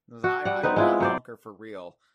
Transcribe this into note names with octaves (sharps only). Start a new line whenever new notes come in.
F#4
G3 F#5
B3 C4 D#4 B4
G#3 E4 F4
F#3 C5 D5